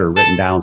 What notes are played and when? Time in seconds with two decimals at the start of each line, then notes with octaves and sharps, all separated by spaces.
0.16 A4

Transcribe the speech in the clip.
or written down